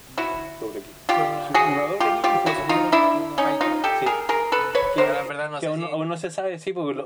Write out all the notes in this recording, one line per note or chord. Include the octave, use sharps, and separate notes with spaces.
E4 F#4
F4 G4
F#4 G#4
F4 G4
F4 G4
E4 F#4
D#4 F4
D4 E4
C#4 D#4
D#4 F4
G4 A4
G#4 A#4
G#4 A#4
A4 B4
B4 C#5
A#4 C5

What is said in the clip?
Doble kill. Con una, Sí, una doble kill y un se fue. cocinero con una paila. Sí. Ahora, en verdad, no que sé aún, si- aún no se sabe, sí, porque lo-